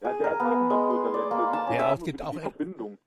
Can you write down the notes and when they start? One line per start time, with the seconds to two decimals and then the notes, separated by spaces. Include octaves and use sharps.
0.05 G#4
0.24 A#4
0.40 B3
0.70 G#3
0.90 C6
1.14 D5
1.31 A#3
1.53 A5
1.67 C#4
1.79 E5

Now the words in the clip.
Ja, der ist auch ein Naturtalent. Da siehst du Ja, da es gibt auch die Verbindung.